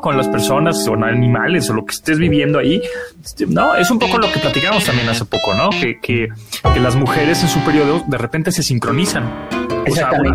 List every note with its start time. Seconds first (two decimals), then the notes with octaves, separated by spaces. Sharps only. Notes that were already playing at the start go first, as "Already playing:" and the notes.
0.12 G#3 D#4 G4 E5
2.25 B4
3.58 F5
4.02 F#3
4.23 D#4
4.54 C#5
4.73 G#3
4.85 A#2
5.34 E5
5.72 F3
6.09 A2
6.65 B2 C4 E4 F#4 C#6
7.06 C#4 F4 G4
8.87 F#2 D3 G#3
9.07 A1 D2 A2 D#3
9.51 B3 E4 F4
9.70 B2 A3 E4 C5